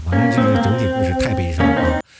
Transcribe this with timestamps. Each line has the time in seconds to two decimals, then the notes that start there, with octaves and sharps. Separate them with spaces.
0.12 A#3 C#4
0.38 C4
0.55 A#3
0.62 C4
1.60 A#3 C#4
1.76 C4 D#4